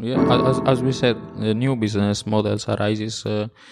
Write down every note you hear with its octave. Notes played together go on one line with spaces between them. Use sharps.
E2 G#2 C3 A4 C#6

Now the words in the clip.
Yeah, as as we said, uh, new business models arises, uh,